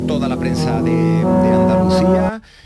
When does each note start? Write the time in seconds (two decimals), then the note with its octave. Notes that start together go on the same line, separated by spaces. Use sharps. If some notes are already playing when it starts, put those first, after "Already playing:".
Already playing: E1 B2
0.32 E1 E3
0.54 D#3
0.77 E2 E3
1.22 E1 F#3
1.67 E2